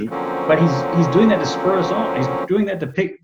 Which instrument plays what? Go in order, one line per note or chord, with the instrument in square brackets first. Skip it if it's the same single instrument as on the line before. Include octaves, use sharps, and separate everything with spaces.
[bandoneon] D3 F3 F#3 A#3 C4 C#4